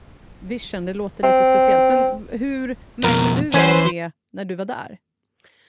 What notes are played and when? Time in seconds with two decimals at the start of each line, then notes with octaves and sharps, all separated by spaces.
1.23 C4
3.04 F2 B2 A#4
3.54 E3 C#4 B4 C5 G#5